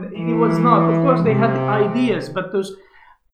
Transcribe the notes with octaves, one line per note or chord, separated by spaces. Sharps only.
E3
C3